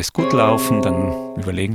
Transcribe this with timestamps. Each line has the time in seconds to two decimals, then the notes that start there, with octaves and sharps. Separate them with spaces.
0.18 C3 C4 G#4 C#5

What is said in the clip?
es gut laufen, dann überlegen